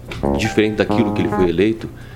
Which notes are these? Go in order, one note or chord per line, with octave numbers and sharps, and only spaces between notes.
C#2
G5
G#2
G#3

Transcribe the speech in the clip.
diferente daquilo que ele foi eleito,